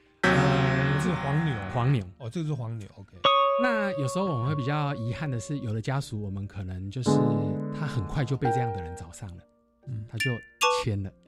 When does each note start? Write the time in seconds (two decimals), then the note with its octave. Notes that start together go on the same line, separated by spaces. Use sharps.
0.23 D#2 C3 F#3 E6 G6 B6
3.25 C#5 C#6 D#6
7.06 D3 G#3 B3
8.44 A#4 G5
10.20 A6 D7 F7
10.61 B4 A5 C#6 D6 D#7 F7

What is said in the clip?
呃，还是黄牛？黄牛。哦，这个是黄牛。OK，那有时候我们会比较遗憾的是，有的家属我们可能就是他很快就被这样的人找上了，嗯，他就签了